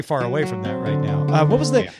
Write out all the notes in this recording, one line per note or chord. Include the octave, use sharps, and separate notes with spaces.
F#3
F#3
C4
D3
D3
D3
C4